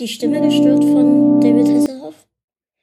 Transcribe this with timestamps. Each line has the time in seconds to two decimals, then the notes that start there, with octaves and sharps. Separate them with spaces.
0.22 C3 F3 A#3 D4
0.98 C3 G3 A#3